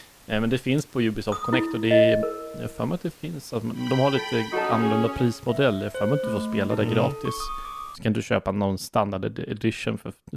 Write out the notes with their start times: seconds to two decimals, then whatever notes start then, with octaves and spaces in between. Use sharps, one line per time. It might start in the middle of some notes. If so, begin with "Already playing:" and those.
1.32 D#6
1.53 E4
1.91 D#5
2.23 A#4
3.73 G5 B5
4.15 A4
4.52 C#4 D#4 F#4 A4 A5
4.82 G#4
5.49 E5
5.94 C5
6.23 A3
6.71 D#4
6.88 A4
7.25 C#6
7.40 D#6
7.65 D6